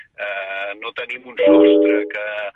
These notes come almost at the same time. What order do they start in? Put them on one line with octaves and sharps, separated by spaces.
B4 D5 D#4 G4 G#4